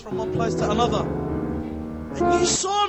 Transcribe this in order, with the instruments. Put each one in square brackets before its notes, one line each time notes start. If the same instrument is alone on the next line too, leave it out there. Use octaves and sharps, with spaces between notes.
[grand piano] F#2 F#3
D#3
E2 E3
D2 D3
C#2 C#3
D2 D3
D#2 D#3
C#3
[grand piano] D2 D3 [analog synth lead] F4